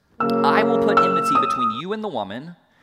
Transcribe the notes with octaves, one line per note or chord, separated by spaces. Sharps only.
C#3 F#3 A#3 E6
E6
D#6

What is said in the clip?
I will put enmity between you and the woman,